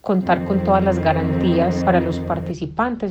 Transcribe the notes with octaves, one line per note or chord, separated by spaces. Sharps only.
F2 D#3 C4